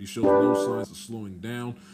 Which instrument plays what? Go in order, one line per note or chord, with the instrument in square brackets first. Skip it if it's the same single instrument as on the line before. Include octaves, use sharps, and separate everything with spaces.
[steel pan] D4 G4 B4